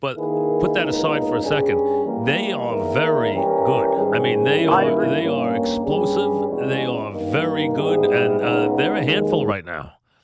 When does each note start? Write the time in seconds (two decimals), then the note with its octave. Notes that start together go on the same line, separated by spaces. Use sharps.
0.14 D#3 A#3 E4 G#4 B4
0.78 C#2 B2 A#3 D#4
1.41 G2 G3 C#4 G#4
2.05 E3 G3 A#3
2.68 E2 D#3 A#3 E4 A#4
3.31 E3 G3 C#4 G4 A#4
3.95 G#2 D#3 G3 C#4 G#4
4.58 G2 D#3 A#3 C#4 E4
5.21 G2 G3 A#3 C#4
5.84 G2 G3 C#4 G#4
6.48 E2 B2 G#3 C#4
7.12 G2 D#3 A#3 D#4
7.76 G#2 G3 B3 E4 G#4
8.38 C#2 C#3 G#3 B3 D#4
9.03 D#2 D#3 G#3